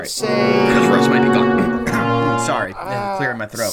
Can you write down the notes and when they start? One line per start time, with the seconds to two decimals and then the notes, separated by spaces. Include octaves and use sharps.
0.20 A#2 C#3 A#3 B3 C#4 F#4
1.87 A#2 C#4 F4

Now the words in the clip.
would say Because Russ might be gone. Sorry, I'm clearing my throat.